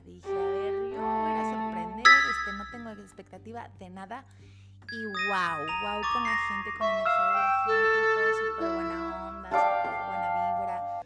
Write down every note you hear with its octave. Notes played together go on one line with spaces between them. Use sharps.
G4
A3
D#6 E6 G#6 A6 B6
G#6
D#6 A#6 D#7
A#5 D#7 F7
C#6 D6 A6
A#6 C7
E5 C#6
F5 E6 F6 E7
G5
A4
E4
D5 F5 G5 A5
F5